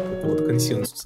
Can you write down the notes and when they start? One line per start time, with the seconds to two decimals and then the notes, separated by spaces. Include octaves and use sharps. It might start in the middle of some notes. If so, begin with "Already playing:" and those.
Already playing: F#3 C#5
0.23 D#3
0.70 B3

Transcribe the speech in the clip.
это вот консенсус